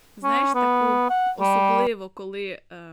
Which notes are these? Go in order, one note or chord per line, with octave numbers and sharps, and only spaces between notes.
C#4
B3
F#5
G3